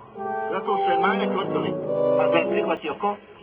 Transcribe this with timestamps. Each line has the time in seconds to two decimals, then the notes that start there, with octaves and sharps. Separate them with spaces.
0.16 G#3 A3 G4 A4
0.67 G4 A4 B4 G5
1.05 G3 G#3 A#3 B3
1.38 G#1 B2 D#3 F#3 A4 C#5
1.82 C3 D#3 G#3 B4 C#5 D5
2.43 G3 G#3 C4 E4 F4 G#4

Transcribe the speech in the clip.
Zato su emanet odbili. A da je prihvatio ko?